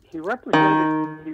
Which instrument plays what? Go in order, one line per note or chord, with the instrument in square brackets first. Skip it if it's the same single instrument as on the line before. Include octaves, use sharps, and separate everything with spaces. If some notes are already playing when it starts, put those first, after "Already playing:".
[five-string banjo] D#3